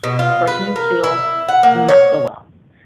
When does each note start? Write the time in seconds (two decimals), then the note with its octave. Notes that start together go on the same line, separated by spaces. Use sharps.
0.04 B2
0.19 F4
0.47 B4
0.76 A#4
1.04 E4
1.48 F#5
1.63 A#3
1.89 C#5